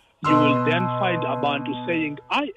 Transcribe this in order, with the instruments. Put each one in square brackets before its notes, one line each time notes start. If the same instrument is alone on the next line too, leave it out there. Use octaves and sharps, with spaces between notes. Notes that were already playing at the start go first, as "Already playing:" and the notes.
[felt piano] B2 B4 D#5 C6 E6